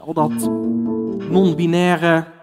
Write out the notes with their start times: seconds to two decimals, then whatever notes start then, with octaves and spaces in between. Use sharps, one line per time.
0.19 A#2
0.41 A3 E4 A4
0.63 A#2
0.86 A3 E4 A4
1.08 G3
1.30 D4 A4